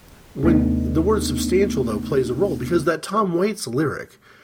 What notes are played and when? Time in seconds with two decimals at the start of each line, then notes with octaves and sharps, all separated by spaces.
0.43 D#2 C3 A3 B3 D4 D#4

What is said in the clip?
when the word substantial, though, plays a role, because that Tom Waits lyric